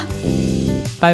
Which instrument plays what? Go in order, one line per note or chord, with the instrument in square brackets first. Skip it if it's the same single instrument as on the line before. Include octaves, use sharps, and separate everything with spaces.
[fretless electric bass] C2 F2